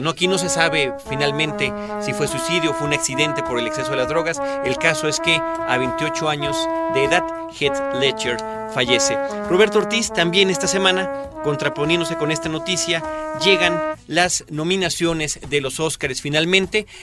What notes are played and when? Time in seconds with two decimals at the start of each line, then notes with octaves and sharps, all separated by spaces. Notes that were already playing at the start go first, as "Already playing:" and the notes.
0.24 C#4
1.06 A3
1.47 G#3
1.88 G#3
2.29 E4
3.11 E4
3.52 D#4
4.35 C#4
4.76 D#4
5.17 E4
5.58 E4
6.40 E4
7.64 C#4
8.05 A3
8.87 C#4
9.29 G#3
10.10 A3
10.52 C#4
11.34 D#4
11.74 E4
12.57 E4
12.98 D#4
13.39 D#4